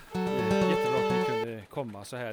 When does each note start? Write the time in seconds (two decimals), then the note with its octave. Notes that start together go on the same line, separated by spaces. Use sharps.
0.15 F#3 A4
0.27 G3
0.39 F#3
0.51 G3
0.61 F#3
0.74 G3
0.86 F#3
0.97 G3
1.10 F#3
1.21 G3